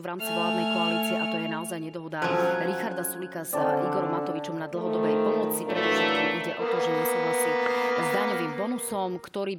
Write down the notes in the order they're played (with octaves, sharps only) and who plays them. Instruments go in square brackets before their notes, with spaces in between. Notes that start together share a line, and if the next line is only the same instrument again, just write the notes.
[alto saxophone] A3 [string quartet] G#5 F6
[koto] F3 F#3 [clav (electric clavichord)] C#4 F4 A4 [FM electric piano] F#6 G#6
[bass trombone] D3 [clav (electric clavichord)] C4 C#4 [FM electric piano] D5 A5
[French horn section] D#3 F3 A3
A#2 E3 F#3 A3 D4
[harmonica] A#3 B3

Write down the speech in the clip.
v rámci vládnej koalície a to je naozaj nedohoda Richarda Sulika s Igorom Matovičom na dlhodobej pomoci. Predovšetkým ide o to, že nesúhlasí s daňovým bonusom, ktorý